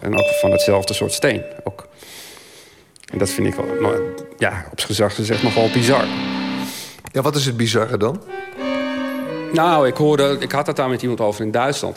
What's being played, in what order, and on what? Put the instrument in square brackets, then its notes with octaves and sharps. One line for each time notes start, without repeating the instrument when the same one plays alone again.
[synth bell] D5 E7
[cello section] C#4
[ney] A#4
[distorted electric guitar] C2 D4
[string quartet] F#4 G4
C4 D#4 C#5 D5
D#3 B4
C5
F#3